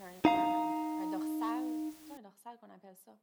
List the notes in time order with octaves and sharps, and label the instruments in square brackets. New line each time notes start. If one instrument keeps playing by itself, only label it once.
[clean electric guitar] D#4 F5 A#5